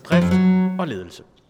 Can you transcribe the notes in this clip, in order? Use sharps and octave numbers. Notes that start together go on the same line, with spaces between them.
F3
F2
F#3